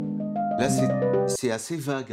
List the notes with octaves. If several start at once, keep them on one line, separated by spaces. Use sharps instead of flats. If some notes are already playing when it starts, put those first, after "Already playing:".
Already playing: D#3 G#3 B3 D4
D#5
F5
D#5
C3 G3 C4
D#5
D5
B4
G4